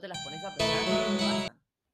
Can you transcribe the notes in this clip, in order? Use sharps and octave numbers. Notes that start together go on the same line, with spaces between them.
G5
A3 D#4 E4 A4 B4 E5
F#3 G#3
D#4 E4 F#5
A#5